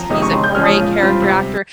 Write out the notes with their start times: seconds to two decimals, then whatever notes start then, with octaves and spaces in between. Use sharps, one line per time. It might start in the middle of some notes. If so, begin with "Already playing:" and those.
Already playing: F2 A#5
0.10 C3 D#3 G#3 D#4 D#6
0.22 C#6
0.32 C#3 C6
0.44 G6
0.55 F3 G#3 C#4 F6
0.65 D#6
0.77 A#2
1.00 G3 C4 F4
1.22 C3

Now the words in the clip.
He's a great character actor.